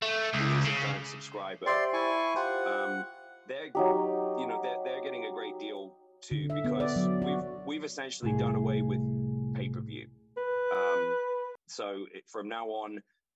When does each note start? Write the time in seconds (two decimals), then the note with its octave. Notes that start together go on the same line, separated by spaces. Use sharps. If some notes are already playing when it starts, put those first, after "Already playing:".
0.02 A3
0.34 C#2
0.65 C#3
1.66 G4 C5 D5 E5 C6
1.93 E4 G#5 C#6
2.36 F4 G4 C5 F#5
3.75 F#3 D#4 G4
6.31 D3
6.50 E5
6.65 B3
6.80 D5
6.96 F#3
7.22 F#4
8.23 C2 A2 G#4
10.37 B4